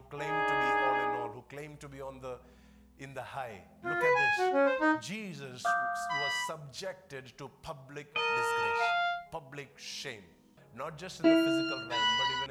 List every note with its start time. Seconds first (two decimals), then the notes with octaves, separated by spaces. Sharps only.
0.18 D4 D#4 G#4
3.84 F4
4.01 B4
4.15 G#5
4.38 F#4
4.53 C#4
4.66 C5
4.80 D#4
5.65 F5 D6 D#6 G6
6.10 B5
8.16 A#4 D#5 A5
8.80 F5
11.24 E4 F6
11.91 B5 F#6